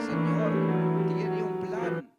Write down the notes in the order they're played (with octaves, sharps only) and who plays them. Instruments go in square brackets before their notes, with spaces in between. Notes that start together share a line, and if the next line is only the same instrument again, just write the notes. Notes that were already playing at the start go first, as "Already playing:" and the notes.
Already playing: [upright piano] A3 A#3 D4
[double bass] E3 [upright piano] C#4
[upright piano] C#4
A3
G3
F#3
G3
F#3
F3
E3